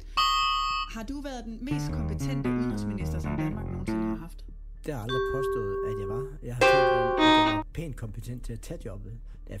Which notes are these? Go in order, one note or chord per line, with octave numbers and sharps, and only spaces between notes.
C#6 D#6 G7
D3
D#2
C#3
B2
G#2
D#2
D2
D#3
F1
A2
G4 C#6
F#4 G4 C5 C#6
D#4